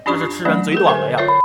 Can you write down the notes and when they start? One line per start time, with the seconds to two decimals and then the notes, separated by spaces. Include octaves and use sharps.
0.06 C#4 D4 G4 D5 B5 C#6
0.21 F4
0.45 F#3 A3 C#4 D4 E5
0.72 G4 G#4 A#4
0.86 D3 A4 A#4 C5 E5 G#5
1.18 F4 A#4 C#5 E5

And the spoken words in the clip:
这是吃人嘴短了呀。